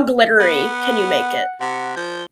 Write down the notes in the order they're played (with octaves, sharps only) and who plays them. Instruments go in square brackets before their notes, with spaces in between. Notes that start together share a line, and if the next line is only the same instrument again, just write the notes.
[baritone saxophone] B3 [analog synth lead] F#5
[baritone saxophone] C3 [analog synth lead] F#5
[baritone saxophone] F3 [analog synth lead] G6